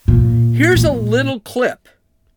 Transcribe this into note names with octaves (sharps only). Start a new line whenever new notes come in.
A#2
A#2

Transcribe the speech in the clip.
Here's a little clip